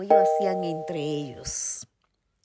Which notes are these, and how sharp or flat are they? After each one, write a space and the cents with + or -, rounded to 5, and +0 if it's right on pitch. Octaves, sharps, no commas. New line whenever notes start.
A#4 +0 D#5 +0 G5 +0